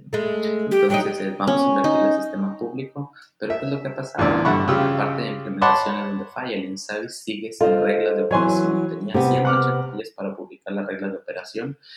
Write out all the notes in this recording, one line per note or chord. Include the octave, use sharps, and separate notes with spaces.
G#3 A3
G4
F#3 C#4 D#4 G5
C#4
D#4
E5
A1 E2 A#2 D3 D5 E6
G2 D3 E5 F#5 B5 C#6
C#3 F4 G4 E6
C#5 F#5 A5 B5 C6 D6
F4 A4 C5 D#5
E3 F#3 C#5 G#5 C6
C3 G3 B3
F#5 D6 F6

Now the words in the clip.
¿no? Entonces, eh, vamos a invertir el sistema público, pero ¿qué es lo que ha pasado? En la parte de implementación es donde falla. El INSABI sigue sin reglas de operación. Tenía 180 días para publicar las reglas de operación.